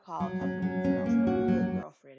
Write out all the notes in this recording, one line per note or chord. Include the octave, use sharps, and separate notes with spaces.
F#3
C#4
F#3
C#4
A#3
F#4
F#3